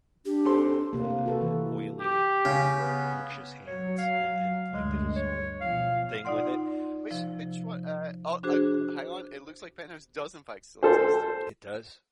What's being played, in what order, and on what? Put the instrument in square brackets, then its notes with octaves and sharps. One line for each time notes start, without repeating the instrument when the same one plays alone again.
[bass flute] D4 [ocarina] G4
[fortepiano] C4 A4 C6
[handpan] C3 A#3
F#4 A4 B4
E3
[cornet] G4
[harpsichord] C#3
[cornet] B3
[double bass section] F#3 [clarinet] C#5
[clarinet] F5
[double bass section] D2 G2 [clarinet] G#3
[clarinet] C#5
[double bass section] B2 F3 [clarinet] F5
[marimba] D#4 F4 D5 F#5 C6
C3 F3
D4 F#4 G#4 C5
[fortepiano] A4 C5